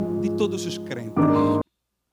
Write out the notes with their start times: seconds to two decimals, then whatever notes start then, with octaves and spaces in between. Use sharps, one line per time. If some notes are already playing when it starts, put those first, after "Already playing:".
Already playing: G#2 F3 G#3
1.16 G#2 D#3 A#3 D4 D6
1.36 C6